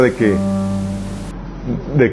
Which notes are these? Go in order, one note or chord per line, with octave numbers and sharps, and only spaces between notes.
G2 G3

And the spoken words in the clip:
de que, de